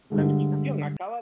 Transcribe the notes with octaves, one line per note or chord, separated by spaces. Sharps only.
G2 D3 G#3